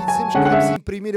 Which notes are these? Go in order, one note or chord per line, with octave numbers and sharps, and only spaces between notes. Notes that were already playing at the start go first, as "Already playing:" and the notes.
Already playing: F#3 A5
G#5
D3 G#3 C#4 F#5
F#5
E5